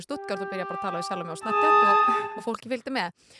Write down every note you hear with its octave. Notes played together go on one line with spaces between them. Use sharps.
G4
G#4 A5 D#6